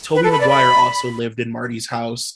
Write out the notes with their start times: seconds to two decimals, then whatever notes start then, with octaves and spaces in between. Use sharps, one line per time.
0.15 B4
0.24 A4
0.32 B5
0.41 D5
0.49 B5